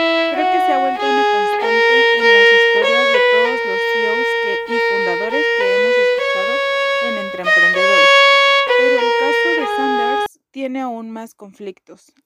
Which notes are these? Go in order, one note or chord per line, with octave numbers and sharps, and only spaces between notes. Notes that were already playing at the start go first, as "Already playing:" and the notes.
Already playing: E4
F#4
G#4
A#4
A#4
C#5
B4
A#4
A#4
A#4
B4
C#5
D#5
C#5
B4
A#4
G#4